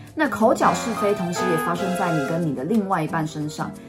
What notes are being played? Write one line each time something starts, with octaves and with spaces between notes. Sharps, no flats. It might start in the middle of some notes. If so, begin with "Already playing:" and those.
G#3
F2 C4 C#4 C7
E5 G5 A5 D#6
B3 G#4 A4
G#4 C5 E5 F5 G#5